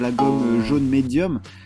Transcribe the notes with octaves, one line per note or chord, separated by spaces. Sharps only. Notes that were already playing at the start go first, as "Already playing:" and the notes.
A2 G#4